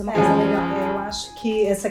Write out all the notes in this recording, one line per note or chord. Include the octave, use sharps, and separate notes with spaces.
F2 C#3 F3 G#3 G#5